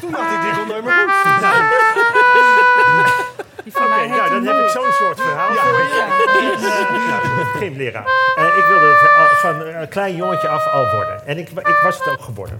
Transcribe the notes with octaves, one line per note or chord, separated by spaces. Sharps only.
E4
F4
G4
G4
G4
A#4
A4
A4
A#4
B4
C#5
C#5
D#5
C#5
C5
C#5
D5
C#5
C5
C5
C#5
C5
C5
B4
C5
C#5
D5
D#5
D5
C5